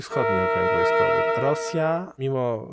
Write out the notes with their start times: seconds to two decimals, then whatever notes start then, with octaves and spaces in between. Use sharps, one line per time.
0.13 A#4 E5